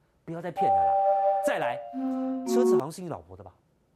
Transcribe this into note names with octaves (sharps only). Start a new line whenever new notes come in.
D5 G5
F5
C4
A#3 F#4